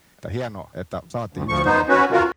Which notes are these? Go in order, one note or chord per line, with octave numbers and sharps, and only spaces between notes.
D2
D2 F3 C#6
B3 D#4 C5
C#4 F#4 B4
F4 F#4 A#4